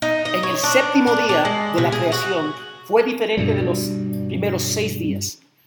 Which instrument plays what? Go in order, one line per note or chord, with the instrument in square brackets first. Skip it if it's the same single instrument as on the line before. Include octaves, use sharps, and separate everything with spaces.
[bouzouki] D#4
D#5
C#5
D4
D4
D4
G#3
C3
G#4
F#4
[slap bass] G2 B2 G3